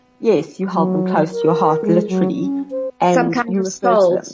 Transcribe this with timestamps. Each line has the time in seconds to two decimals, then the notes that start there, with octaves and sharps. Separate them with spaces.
0.69 F#3
1.32 A#4
1.85 G#3
2.09 F#3
2.39 C#4
2.71 C5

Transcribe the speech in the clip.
yes, you hold them close to your heart literally. And Some kind of soul to them.